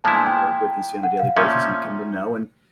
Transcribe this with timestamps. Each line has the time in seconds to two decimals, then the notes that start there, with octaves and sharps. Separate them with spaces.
0.04 A#2 F3 G#3 B3 E4 A5
0.15 G#5
0.27 G5
1.03 F#5
1.20 F5
1.36 A#2 F3 A3 C#4 E5